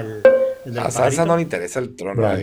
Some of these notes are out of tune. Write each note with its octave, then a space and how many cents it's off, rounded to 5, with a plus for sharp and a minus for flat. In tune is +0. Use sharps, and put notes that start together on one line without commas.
C5 +15